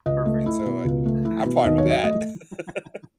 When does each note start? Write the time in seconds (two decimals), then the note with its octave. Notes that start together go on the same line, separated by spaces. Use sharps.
0.06 C#2 D#5
0.25 A3
0.46 E4
0.66 B2
0.85 C#2
1.06 A3
1.25 E4
1.45 B2
1.64 D#2 D#5
1.78 C#5
1.85 F#3
1.90 D#5
2.04 A3 D#5